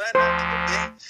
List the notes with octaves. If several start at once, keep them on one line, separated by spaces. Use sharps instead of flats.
D2 F3 C5